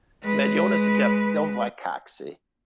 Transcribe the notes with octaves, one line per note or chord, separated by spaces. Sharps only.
G#3 B4